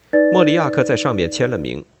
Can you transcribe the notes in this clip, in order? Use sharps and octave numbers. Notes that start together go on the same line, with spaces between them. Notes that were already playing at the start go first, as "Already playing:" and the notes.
D#4 B4 D5 A6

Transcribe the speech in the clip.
莫里亚克在上面签了名。